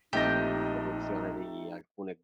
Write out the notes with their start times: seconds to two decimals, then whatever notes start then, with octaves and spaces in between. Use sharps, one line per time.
0.13 A#1 A3 C4 D#4 G4 D#5 A#6